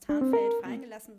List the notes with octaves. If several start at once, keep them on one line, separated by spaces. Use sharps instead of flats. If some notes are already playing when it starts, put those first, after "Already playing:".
D4
C4
A#4